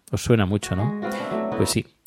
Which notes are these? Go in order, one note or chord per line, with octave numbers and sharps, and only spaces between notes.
F#4
G#3
B3 C4 F4 F#4
D4 E5
F#3 A3
B3 D#4 E4 F#4